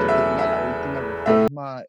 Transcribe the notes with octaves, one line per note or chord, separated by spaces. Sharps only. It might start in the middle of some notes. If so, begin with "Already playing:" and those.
Already playing: E2 C#3 F#3 A3 A4 B4
E5
E5
A2 A3 E5